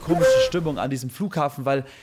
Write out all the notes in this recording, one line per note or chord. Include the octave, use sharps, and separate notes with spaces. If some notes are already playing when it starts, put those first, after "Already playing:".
E4
F5
C5